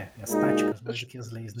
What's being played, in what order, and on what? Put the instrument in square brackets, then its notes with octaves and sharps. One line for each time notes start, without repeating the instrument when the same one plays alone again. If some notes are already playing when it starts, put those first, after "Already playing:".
[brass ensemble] A#2 G#3 D#4 F#4